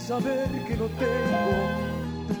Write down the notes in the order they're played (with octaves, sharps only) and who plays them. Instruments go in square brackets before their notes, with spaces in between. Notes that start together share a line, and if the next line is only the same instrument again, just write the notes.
[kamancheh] C5
[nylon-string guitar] G#3 F5